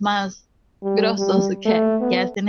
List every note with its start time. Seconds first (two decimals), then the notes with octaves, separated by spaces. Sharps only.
0.83 G3
1.18 G3
1.66 A3
2.01 B3